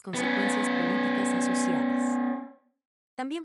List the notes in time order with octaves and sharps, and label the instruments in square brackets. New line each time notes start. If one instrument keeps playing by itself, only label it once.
[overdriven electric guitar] B3 C#4